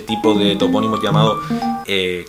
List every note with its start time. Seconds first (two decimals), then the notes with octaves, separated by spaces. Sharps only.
0.09 G#5
0.24 D#4
0.36 G3
0.48 F3
0.61 C4
0.78 C#6
0.94 D6
1.11 D#3
1.27 D6
1.50 A#3
1.62 G5